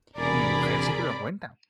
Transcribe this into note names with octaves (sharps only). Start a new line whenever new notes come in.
E1 C3 C4 G#4 A#4 D5 B5